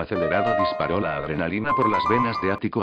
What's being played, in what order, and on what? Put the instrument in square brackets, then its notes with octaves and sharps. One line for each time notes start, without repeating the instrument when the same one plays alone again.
[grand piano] D5
D#5
F5
D#5
C6
C6
C6
B5
D6
B5
C6
D6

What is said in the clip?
acelerado disparó la adrenalina por las venas de Ático